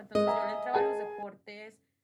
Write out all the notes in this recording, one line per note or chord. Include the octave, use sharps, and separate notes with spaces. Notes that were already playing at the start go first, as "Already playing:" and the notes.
G#3 D#5
E5 G#5 A#5
G#4 G#5 A5